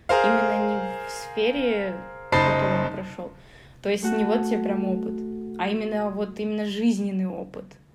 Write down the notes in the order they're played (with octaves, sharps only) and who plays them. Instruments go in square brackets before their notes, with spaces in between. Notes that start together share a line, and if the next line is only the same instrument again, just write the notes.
[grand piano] G#4 A#4 C5 F5
F#1 D#4 C5 A5 B5 C7
[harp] A3 F#4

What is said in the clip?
Именно не в сфере, которую он прошел. То есть не вот тебе прям опыт, а именно вот именно жизненный опыт.